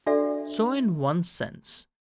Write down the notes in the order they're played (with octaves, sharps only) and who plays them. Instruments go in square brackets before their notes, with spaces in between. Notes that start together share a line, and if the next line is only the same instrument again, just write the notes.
[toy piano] D4 F#4 A4 D5 E5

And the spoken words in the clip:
So, in one sense,